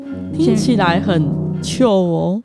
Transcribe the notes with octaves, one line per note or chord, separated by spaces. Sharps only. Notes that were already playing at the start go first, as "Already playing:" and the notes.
Already playing: C#4
F#2
D#3
F#3
C#4
F#2
D#3
F#3
F#3
E2